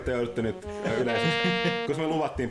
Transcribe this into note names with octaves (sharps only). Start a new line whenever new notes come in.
F#3
G#3
A#3
D#3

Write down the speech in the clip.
te joudutte nyt yleisesti, koska me luvattiin